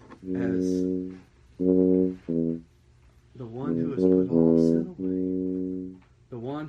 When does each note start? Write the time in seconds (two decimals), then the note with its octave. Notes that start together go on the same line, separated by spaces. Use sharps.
0.25 F#2
1.60 F#2
2.28 E2
3.63 E2
3.97 F#2
4.31 E2
5.00 F#2